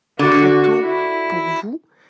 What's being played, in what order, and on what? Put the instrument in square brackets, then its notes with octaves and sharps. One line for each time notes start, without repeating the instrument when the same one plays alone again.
[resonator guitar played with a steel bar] D3 [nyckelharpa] F#4
[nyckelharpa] E4